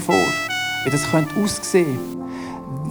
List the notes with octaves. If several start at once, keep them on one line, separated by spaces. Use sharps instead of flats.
E5
F#5
E5
D5
D5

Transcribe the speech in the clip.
vor, wie das aussehen könnte,